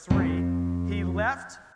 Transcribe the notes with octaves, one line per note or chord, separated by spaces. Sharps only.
F2 C4